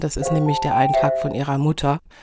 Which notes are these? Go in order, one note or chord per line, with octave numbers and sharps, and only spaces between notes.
G4 C5 F5
A5
G5
G4 C5 E5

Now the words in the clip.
Das ist nämlich der Eintrag von ihrer Mutter.